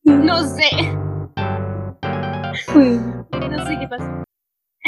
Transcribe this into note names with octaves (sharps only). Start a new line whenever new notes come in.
F#2 D3 F#3 A3 C4
G1 G2 D#3
G1 G2 D3 F#3 G5 A5
G2 D3 F#3 A#3 G5
G#5
G5
G#5
F5 G5
B1 B2 G3 A#3 B4 C#5
D2 C3 F3 C5 D5
C#5 D#5
E5 F#5
F5 G5
F2 D3 F3